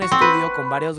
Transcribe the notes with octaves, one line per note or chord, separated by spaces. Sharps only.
F#4
C4
B4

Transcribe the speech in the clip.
estudio con varios